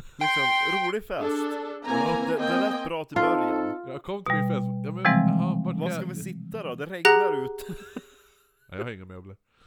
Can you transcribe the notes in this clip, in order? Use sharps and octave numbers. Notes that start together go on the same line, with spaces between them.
G5 C6
D4 G#4 A4
E3 A#3 C4 G#5 A#5
A#3 C4 D#5 G5 G#5
C4 D#4 F4 A4
B2 G3
C3 E3 F3 G3 G#3 C4
G4 G#4 F#5 A#5 F#6 A#6